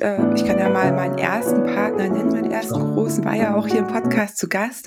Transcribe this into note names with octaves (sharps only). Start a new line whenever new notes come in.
A2 E3 B3 D4
D5
B4
C#3 F#3 C#4 E5
B4
E3 B3 D4 C#5
B4
A4
G#4
F#4
E3 A3 C#4
E4
F#4
D3 A3 D4
E4
A2 G#3 D4
F#4
B2 A3 C#4